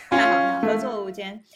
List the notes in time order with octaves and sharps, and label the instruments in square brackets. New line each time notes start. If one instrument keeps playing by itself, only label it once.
[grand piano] C#4 [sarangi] F4
[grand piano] A3